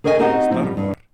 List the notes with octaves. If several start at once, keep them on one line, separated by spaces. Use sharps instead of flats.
G#4 A#4 C#5 D#5 E5 G#5
C4 D#4 F#4 G4 D#5 F#5
F3 C4
G3
G2